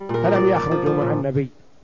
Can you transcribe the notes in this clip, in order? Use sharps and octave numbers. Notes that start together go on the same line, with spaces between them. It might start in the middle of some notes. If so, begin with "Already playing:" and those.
Already playing: G3
A#2 A#4
F3
D5
A#2
F3 D5
F3
F3
A#2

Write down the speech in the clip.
فلم يخرجوا مع النبي.